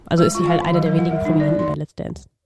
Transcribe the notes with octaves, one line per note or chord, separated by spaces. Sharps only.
G#3
F4
F5
D#3
F#3
A#4
F#5
G3
D#4
D5
C6